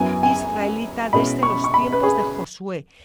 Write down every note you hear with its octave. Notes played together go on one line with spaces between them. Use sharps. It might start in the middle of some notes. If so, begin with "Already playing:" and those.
Already playing: F#2 F#3 B3 E4 G#5
G#5
B2 G#3 C#4 E4 B5
C#6
C#6
B5
B4
G#4